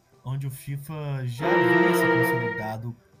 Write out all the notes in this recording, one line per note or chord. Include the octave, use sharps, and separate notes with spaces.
E3 F3 E4 A#4